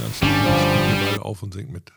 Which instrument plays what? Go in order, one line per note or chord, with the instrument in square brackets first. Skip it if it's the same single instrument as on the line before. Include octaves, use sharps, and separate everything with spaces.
[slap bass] G1 [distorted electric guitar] G3 [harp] C#4 D4
[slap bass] G1 G2 [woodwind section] F3